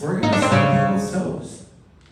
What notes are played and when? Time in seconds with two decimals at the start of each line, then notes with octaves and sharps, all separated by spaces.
0.23 D#4
0.33 D4
0.42 C4
0.52 C#3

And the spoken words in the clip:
We're going to stub people's toes.